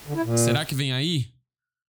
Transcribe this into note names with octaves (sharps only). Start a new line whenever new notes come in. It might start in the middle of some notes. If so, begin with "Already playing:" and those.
D3
E4
A#2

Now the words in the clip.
Será que vem aí?